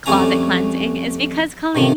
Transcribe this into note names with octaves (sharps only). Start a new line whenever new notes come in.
F2 G3 A3 C#4 G#5 A#5
A2 C3 D#3 F3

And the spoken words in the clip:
closet cleansing is because Colleen